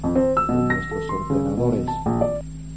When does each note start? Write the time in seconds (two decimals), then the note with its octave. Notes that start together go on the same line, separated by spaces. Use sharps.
0.04 F2
0.16 C4
0.37 E6
0.49 B2
0.70 A#6
0.91 A4
1.09 C6
1.30 C#3
1.57 B2
1.88 A5
2.06 A#1
2.21 D5